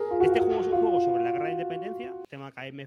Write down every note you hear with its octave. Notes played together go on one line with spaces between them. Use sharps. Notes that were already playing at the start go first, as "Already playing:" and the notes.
Already playing: G#4 A#4
F4
F#4
F4